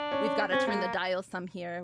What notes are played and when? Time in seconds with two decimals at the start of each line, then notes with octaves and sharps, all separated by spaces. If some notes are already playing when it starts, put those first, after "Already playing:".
Already playing: D4
0.11 C#4
0.52 C4 C#4
0.67 G#3 A#3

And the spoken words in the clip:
We've got to turn the dial some here.